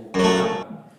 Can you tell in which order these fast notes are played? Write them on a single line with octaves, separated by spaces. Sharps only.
F#2 F#3 A3